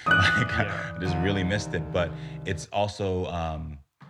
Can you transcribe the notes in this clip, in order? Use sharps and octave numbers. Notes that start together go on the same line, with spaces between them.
E3 D5 G#5 D#6 F#6
C2 D#3 D#7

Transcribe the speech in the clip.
Like Yeah. I just really missed it. But it's also um,